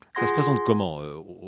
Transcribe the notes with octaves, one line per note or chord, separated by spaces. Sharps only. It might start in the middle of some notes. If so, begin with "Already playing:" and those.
F4 G#4 F#5 C6 G#6 A#6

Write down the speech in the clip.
Ça se présente comment euh,